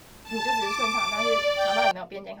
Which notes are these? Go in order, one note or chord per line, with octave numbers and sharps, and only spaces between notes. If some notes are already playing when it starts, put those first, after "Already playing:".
A5
D6
D5
G5